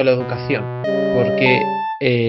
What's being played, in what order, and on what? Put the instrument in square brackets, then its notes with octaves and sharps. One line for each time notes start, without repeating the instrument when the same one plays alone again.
[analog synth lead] B2
[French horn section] C#3 G3 [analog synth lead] D#5
[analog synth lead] A5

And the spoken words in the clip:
a la educación, porque